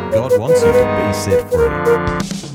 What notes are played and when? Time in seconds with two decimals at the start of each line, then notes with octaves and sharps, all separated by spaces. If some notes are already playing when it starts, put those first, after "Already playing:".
Already playing: F#2 C#3 F#3 A#3
0.12 C#5
0.30 B4
0.48 G2 D#3 G#3 B3 D#4 B4
0.60 A#4
0.73 B4
1.31 B4
1.51 B4
1.58 F2 D3 F3 A#4
1.85 A#4